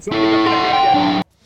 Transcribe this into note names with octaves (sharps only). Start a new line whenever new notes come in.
E4 A4
F#5 C6
G5
F#3 D4